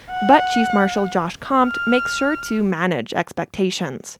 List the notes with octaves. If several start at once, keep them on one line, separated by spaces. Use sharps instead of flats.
F#5
F6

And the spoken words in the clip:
but Chief Marshal Josh Comte makes sure to manage expectations.